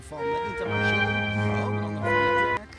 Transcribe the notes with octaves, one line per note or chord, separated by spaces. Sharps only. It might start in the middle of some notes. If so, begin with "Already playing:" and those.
A#4
G#2 G5
G#2
F4 B4